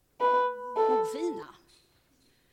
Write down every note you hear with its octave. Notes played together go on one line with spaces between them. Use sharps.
B4
A4